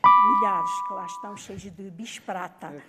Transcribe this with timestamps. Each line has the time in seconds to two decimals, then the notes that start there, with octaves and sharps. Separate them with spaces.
0.04 B5 D6